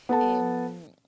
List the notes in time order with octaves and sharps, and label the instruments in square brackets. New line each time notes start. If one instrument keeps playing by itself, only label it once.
[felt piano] B3 A4 A5